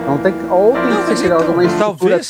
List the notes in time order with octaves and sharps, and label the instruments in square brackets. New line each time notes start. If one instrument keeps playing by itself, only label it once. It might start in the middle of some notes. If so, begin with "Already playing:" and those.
Already playing: [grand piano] F2 E3 A#3
F3 C4 E4 A#4 D5
D3 F3 A3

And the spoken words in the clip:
Então tem, ou tem não, que ser criada então, uma estrutura talvez...